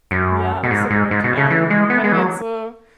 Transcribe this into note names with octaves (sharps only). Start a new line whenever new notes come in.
F#2
B2
G#2
G#2
G#2
B2
C#3
E3
G#3
B3
G#3
E3
F#3